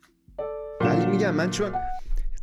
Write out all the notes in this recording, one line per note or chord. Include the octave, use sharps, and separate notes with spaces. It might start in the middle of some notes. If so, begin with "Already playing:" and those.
A4 D5
A#2 D3 F#3 F4 E7
F#5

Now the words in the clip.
ولی میگم من چون